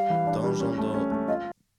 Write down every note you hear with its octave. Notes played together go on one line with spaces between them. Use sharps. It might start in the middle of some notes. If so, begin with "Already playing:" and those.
Already playing: G3 F5
E3
D4
G3
C#4
A3
C#4
A3
F4 D#5